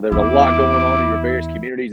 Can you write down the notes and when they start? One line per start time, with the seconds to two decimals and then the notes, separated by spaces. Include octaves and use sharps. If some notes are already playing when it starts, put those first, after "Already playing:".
0.12 E2 E4 D6